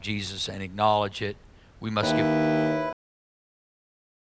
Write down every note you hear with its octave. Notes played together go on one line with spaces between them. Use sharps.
D#2 E4 B4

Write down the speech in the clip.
Jesus and acknowledge it. We must give